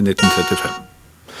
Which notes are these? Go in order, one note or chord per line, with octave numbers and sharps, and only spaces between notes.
F#4 A#4